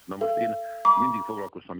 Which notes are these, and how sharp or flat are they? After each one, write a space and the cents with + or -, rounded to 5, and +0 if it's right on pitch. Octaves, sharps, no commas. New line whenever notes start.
A4 +10 F5 -40
A#5 +45 D6 -35